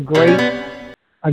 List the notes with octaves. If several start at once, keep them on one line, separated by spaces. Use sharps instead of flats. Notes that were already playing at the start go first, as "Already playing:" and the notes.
B2 G3 B3
C#4
B3